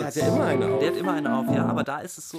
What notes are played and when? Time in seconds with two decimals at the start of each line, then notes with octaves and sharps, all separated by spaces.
0.20 A2 F3 A3 E4 F4
0.36 G4
0.52 G4
0.68 G4
0.84 F4
1.04 D4
1.26 A#3
1.46 A#1 A#2 A3 C4 E4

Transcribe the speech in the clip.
Der hat ja immer eine auf. Der hat immer eine auf, ja, aber da ist es so.